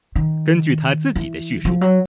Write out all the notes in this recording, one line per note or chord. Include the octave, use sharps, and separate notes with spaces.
D#3
E3
F3
F#3